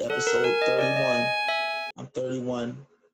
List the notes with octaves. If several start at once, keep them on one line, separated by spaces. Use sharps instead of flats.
A4 F#5
A#4
A#4 G#5
D#5
D5 G#5
D#5
E5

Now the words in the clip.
Episode 31. I'm 31.